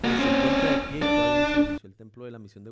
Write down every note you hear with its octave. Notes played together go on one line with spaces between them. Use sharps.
A#3 F#4
C4 C#4
D4